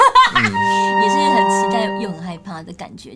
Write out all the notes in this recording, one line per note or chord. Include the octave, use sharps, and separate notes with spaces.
G3 A#5